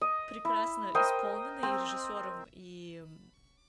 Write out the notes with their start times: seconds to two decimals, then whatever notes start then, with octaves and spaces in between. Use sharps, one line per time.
0.01 D#5
0.45 E4
0.95 A#4 C5 D#5 G5
1.63 C4